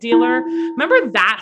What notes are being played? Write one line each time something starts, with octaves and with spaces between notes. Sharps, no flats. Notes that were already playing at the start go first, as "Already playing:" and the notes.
E4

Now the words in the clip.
dealer? Remember that